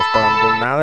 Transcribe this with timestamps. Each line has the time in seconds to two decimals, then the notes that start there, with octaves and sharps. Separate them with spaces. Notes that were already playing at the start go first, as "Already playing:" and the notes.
Already playing: A4 B5
0.14 B5
0.23 A5